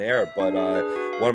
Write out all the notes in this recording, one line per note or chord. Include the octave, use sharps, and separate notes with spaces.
E5
D4
G#4
B4
F#4
F5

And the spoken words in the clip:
air. But uh, one of